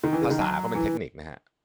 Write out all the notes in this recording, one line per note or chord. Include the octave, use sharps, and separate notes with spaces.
D#3
E3
C#3
D#3
F#3
E3